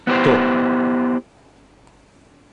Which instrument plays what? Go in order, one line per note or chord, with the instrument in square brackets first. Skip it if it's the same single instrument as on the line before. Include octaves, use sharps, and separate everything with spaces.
[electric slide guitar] B3 E4 G4 C5